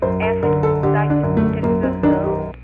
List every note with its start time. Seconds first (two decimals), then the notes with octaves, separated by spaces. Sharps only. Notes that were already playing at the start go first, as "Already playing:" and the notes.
0.02 F#2 C5
0.22 A#4
0.43 D3 A#4
0.63 A4
0.83 D3 G4
1.10 D4
1.23 F#2
1.37 A3
1.63 F#2 A#3
1.83 C4
2.03 D#3 D4
2.24 G4